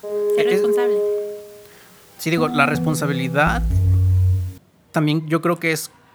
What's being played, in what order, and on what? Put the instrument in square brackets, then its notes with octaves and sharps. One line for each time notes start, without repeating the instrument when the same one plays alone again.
[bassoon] G#3
[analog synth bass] B3
E3
A1
F#2